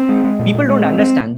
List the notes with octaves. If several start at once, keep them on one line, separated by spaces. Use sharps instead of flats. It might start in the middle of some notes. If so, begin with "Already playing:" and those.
Already playing: C4
G#3
G#3
A#2
A#2
G#3
C4
C4